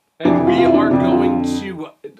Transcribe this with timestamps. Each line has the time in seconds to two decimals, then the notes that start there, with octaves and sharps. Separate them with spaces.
0.25 F2 C3 E3 D4
0.36 E4
0.47 F4
0.58 F4
0.65 E4
0.74 D4
0.82 E4
0.90 F2 D3 D4
1.01 E4
1.12 F4
1.24 F4